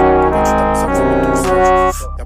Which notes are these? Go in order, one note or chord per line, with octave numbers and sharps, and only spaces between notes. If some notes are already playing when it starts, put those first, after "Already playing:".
Already playing: D#3 F#3 C#4 F#4
D#3 G#3 C4 D#4
C3 D#3 F#3 C#4
F#3 C#4 F#4